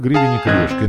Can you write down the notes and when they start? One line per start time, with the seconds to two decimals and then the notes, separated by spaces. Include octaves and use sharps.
0.14 G#4 F5 A5
0.47 A1 D#3 C4 D#5 F#6 G#6
0.70 C4